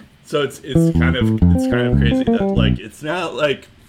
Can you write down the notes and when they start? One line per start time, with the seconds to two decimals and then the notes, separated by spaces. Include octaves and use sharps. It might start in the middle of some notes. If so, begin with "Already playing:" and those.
0.75 E3
0.95 E2
1.21 A2
1.42 F2
1.55 C4
1.72 B2
1.93 C#2
2.11 C4
2.27 A#3
2.40 G3
2.56 B1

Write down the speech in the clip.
so it's it's kind of it's kind of crazy that like it's not like